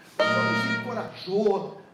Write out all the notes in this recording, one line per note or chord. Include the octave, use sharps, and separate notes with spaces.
A#2 F#3 A3 A#4 D#5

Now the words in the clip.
o Senhor nos encorajou.